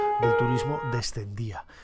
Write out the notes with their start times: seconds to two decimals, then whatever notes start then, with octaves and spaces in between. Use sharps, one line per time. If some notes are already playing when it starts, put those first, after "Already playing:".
Already playing: G#4
0.22 A#4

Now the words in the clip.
del turismo descendía.